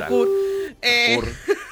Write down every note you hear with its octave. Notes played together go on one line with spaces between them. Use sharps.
G4